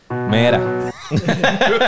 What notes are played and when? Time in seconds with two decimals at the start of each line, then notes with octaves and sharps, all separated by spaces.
0.10 B2
0.29 B2
0.47 F#3
0.65 B2